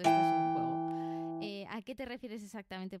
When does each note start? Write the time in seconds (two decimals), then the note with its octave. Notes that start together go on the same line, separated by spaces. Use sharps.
0.04 E3 G5